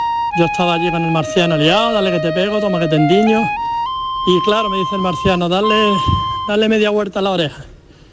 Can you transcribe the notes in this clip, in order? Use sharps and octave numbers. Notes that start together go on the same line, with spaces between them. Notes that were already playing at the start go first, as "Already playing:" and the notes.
Already playing: A#5
G#5
D#5
F5
G#5
A#5
C6
C6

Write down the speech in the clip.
yo estaba allí con el marciano liado, dale que te pego, toma que te endiño. Y claro, me dice el marciano, dale, dale media vuelta a la oreja.